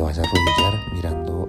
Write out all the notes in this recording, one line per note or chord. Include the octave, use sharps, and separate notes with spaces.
A#5
B5
D#5
A#5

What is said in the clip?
vas a arrodillar mirando